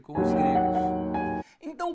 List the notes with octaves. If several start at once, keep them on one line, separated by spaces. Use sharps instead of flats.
D#2 D#3 F#3 G#5
G5
F#5
F#5
G#5